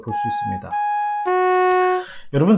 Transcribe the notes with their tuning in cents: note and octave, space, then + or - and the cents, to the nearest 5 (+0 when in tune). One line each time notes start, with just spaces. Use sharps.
G#5 -10
G#5 +0
F#4 -15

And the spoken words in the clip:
볼수 있습니다. 여러분,